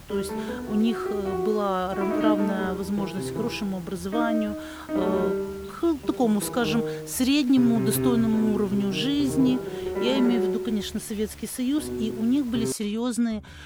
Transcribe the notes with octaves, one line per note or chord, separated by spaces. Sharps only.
G3
A3
B3
F#4
F#4
G4
F#4
F#4
E4
D#4
D#4
A3
G3
E3
C3
E3
D#4
D#4
G3
A3
G3
G3
E3
E3
D#3
C3
C3
C3
B2
C3
D#3
C3
D#3
E3
G3
F#3
F#3
G3
A3
G3
F#3
B2
C3